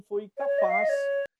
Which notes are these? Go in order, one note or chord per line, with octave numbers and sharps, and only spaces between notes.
C#5
C#5
D#5
F5
D#5
C#5